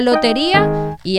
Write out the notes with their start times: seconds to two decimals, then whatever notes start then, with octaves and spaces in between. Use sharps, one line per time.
0.12 D#4 D#5 G5
0.54 D#3 G#3 G#5